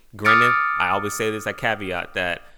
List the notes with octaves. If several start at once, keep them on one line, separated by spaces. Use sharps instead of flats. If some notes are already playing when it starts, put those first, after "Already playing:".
D6 D#6 F6 A6 C#7 D7